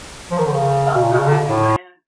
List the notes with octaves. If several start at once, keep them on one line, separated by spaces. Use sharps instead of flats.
F3
D#3
D3
C#3
B2
A#2
B2
C#3
D3
A2